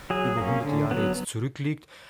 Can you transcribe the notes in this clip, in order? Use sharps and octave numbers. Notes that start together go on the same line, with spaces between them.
F#3 G#4
A#3 C#4
D3
F#3 B3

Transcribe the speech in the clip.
über hunderte Jahre jetzt zurückliegt.